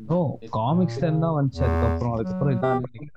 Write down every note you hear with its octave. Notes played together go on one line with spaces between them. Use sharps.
A#2
C#3
E2
F#3
G4